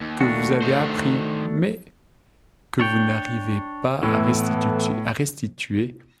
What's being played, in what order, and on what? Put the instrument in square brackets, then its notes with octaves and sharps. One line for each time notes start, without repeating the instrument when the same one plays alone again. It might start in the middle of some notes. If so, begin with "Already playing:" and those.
[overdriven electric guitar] D#2
[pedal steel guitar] A3 D4 F#4
[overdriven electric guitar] D#3 C5
[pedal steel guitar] D4 C#5 G5
[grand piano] A2 [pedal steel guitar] E3 [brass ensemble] A3 B3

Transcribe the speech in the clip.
que vous avez appris, mais vous n'arrivez pas à restituer, à restituer